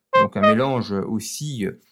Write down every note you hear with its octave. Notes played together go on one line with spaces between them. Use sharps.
C5
D#5